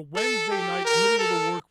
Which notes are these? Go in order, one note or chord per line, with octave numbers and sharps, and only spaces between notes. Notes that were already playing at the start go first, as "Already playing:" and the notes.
A4
G4
A#4
A4